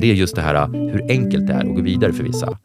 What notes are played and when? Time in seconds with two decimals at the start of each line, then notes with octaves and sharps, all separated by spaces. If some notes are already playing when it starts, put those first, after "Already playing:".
Already playing: A3
0.33 B2
0.74 D4
1.15 G3
1.54 B3
1.94 B2
2.34 A4